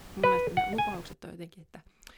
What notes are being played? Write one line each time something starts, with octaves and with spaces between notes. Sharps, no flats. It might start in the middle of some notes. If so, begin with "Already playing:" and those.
B4
F#5
G#5